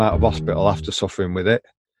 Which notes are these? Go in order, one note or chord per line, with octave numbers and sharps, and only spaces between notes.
D#2 D#3